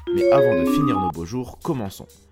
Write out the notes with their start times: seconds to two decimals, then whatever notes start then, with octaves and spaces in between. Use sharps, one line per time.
0.07 F4
0.21 C#5
0.38 G#4
0.52 C4
0.67 D4
0.81 D#6
0.95 G#5